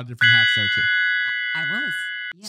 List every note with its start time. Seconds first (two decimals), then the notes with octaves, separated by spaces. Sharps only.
0.21 F#6 G#6 B6 C7 F#7